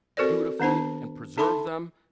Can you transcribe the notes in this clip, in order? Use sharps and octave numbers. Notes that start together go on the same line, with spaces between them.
C4 F#4 A4 A#4 C5 D5
D#3 B3 D4 C5 A5
D#4 A4 E5 A5 B5 C6